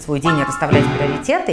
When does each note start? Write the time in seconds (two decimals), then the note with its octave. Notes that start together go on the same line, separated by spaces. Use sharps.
0.25 G#5 C6 C#6 E6 F6 A6
0.71 C#2 B2 D3 F#3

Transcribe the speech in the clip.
свой день и расставлять приоритеты,